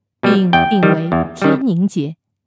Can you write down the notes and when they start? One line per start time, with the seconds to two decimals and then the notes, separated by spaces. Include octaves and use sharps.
0.23 B2 G3
0.53 E2 G5
0.83 D#3 G3
1.12 E2
1.42 D#3 G3